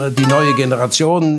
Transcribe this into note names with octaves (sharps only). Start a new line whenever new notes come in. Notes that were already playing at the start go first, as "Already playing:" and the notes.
G4
A4
C#5